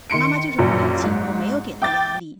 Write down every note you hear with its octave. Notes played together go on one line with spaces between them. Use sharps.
D#3 C6 C#7 D7
A#1 F#2
G#2
G5 D6 A6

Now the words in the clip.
妈妈就是不理解。我没有给他压力。